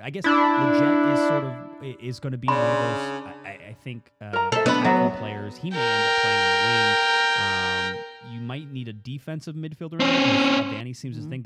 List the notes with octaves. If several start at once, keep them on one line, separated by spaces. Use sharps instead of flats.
D4 E4
C#3 D4 B5 C6
A#4 A#5
A4 C5 E5
B3 D4 D#5 B5
F#3 E5
A#4 G5
C4 C#4